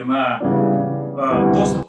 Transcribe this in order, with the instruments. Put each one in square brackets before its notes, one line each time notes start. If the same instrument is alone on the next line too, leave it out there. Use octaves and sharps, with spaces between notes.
[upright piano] C#3 E3 G3 B3 D4
D2 C3 E3 G3 B3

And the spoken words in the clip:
на а, доступ